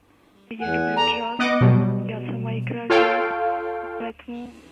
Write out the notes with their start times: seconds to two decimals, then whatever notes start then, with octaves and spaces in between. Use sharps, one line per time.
0.61 E2 F#5 G#5
0.97 A4 D5 A#5
1.39 B3 D#5 F#5 D6
1.61 B2 F#3 G3
2.90 F4 A4 C#5 F5 G5